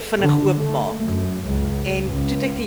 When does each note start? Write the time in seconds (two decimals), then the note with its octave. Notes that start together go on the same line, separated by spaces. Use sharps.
0.17 D3
0.59 A3
1.02 F#2
1.45 C#2
2.05 C#2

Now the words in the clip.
vinnig oopmaak. En toe het ek die